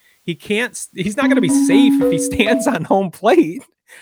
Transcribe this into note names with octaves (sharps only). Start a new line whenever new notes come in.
C4
C#4
C#4
B4
E5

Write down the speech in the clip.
He can't. He's not going to be safe if he stands on home plate.